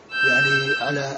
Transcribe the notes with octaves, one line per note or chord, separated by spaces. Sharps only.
E6 G6